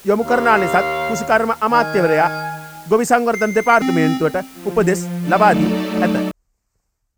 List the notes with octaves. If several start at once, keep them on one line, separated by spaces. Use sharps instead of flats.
D#2 F5
D#3 G#5
C7
C4
C4
F3
F#3 A3 D#4 A4 D5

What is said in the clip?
යොමු කරනා ලෙසත් කුසිකර්ම අමාත්‍යවරයා ගොවි සංවර්ධන දෙපාර්තමේන්තුවට උපදෙස් ලබාදී ඇත.